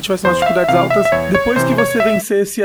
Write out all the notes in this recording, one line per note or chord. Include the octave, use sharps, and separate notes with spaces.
E2 C5
F5
E5
E5
C3 E3 F5
E5
E5
E2 C#5
C#5
C3 E3 C5
C#5
E5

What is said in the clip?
tivesse umas dificuldades altas, depois que você vencesse